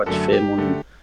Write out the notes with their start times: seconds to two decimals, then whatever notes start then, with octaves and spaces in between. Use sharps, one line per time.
0.06 F#2 D3 F#3 A3 A4
0.33 G4
0.58 D3 A3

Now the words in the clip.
vaig fer amb un,